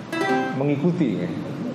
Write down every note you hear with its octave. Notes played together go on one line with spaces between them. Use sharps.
E4
G4
C4